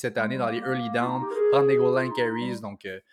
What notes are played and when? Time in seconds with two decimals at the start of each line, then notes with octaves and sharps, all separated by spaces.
0.17 G#3
0.32 G3
0.46 A#3
0.61 A#3
1.01 F4
1.06 D#4
1.21 G4
1.30 A#4
1.35 G#4
1.95 F4
2.11 D#4
2.26 D#4
2.40 G3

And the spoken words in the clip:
cette année dans les early downs, prendre des goal line carries. Donc,